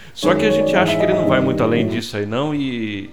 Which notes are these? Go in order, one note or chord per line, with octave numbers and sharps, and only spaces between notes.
F#2 D#3 G#3 C#5
C#5
C#5
D5
G#2 E3 G#3 E5
E5
D#5
D#5
G2 D#3 G3
A2 F#3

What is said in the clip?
Só que a gente acha que ele não vai muito além disso aí, não, e